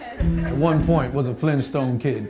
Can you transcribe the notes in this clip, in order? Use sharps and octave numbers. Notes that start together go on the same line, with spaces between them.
E3
C#4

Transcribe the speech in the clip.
at one point was a Flintstone kid.